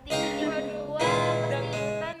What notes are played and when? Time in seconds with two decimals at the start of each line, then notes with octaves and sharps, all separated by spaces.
0.10 C#2 D#5 F5 G5 A#5
1.00 C#2 A#2 D#3 E3 A#3 E4
1.73 G#3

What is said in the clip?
Ting Ting. Waduh, Wah, pasti dangdutan